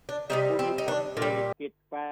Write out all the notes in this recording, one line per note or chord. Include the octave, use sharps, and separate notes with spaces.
D4
C3 D#3 G3 D#4
C4
D#4
D4
A#2 F4
G3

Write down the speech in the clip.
ภูมิพลสิริกิตแฟ